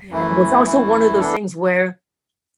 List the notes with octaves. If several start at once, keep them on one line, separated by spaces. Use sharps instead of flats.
F#2 E3 A3 E4
F#2 E3 A3 E4
E3 B3 D4 A4